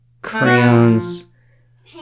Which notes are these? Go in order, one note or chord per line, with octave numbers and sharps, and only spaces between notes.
A3
F#4
B3
F3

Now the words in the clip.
crayons,